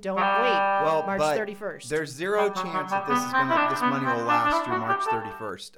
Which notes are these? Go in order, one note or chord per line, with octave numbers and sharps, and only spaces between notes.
F#3
G3
G3
F#3
F#3
G3
B3
C4
E4
D4
B3
C4
D4
D4
E4
F#4
G4
A4